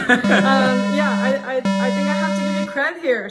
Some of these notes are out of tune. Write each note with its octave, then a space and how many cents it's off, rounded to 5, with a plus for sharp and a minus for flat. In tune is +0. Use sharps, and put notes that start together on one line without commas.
G3 +30
G3 -10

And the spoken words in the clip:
um, yeah, I, I I think I have to give you credit here.